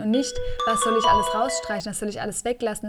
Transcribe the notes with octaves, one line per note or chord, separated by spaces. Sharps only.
B4
B4
B4 D6
D6
B4 C#6
E5 B5
B4
E5